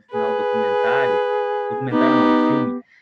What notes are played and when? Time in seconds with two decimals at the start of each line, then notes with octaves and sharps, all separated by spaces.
0.12 G#4 B4
1.91 B3 D#4 G4